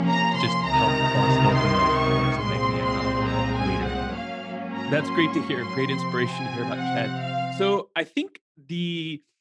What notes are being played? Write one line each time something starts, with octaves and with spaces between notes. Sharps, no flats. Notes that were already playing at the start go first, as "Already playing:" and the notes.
Already playing: C3 F3 A#3 C#4
A#5
C6
C#2 C3 D#3 A#5
C6
C#6
C2 A#2 G#3 C4 C6
C6
A#5
G#5
F#5
G#2 F#3 A#3 C#4 F5
A#5
C6
C#6
C6
C3 F3 C4 C6
G#5
F#5
F5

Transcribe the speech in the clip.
just helped bust open those doors to make me a confident leader. That's great to hear. Great inspiration to hear about chad. So i think the